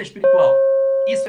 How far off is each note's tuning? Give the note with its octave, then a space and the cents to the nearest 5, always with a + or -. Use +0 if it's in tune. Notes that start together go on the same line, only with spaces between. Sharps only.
C#5 -45